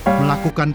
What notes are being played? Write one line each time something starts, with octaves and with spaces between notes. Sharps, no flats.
G3 C#5 F5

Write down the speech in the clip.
melakukan